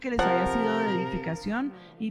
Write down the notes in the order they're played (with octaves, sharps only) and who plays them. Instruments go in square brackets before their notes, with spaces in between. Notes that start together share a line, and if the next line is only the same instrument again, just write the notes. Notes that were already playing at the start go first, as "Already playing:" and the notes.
[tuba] C3 [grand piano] F3 [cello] A#4 [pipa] F#5